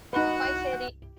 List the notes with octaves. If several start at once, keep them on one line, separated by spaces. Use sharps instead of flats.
D#4 F#4 B4 F#5